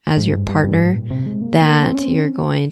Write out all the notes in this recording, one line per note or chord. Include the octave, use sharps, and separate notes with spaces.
G#2
G2
G2
G2
G#2
A#2
C3
G#3
A#3
A#3
C4
C#4
C4
C#4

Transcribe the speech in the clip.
as your partner, that you're going